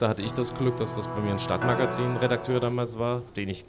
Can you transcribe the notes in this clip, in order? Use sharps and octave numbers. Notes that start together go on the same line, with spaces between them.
B2 E3
F#3 A3 F#6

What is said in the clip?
Da hatte ich das Glück, dass das bei mir ein Stadtmagazin-Redakteur damals war, den ich